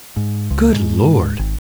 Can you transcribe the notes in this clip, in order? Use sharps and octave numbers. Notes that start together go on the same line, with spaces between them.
G#2
C#2
G#2
G#1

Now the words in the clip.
Good Lord.